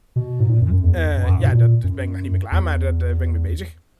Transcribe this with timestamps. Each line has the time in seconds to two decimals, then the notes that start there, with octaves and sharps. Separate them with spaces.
0.16 B2
0.40 G#2
0.49 A#2
0.61 F#2
0.73 F#2
0.84 E2
1.17 F#2
1.29 F#2
1.40 G#2
1.45 B2
1.51 A#2
1.84 F#2
2.52 E2